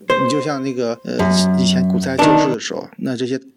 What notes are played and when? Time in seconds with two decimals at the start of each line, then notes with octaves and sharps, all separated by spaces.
0.10 C5
1.19 F#2
2.19 D#3 D4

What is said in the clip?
你就像那个呃，以前股灾救市的时候，那这些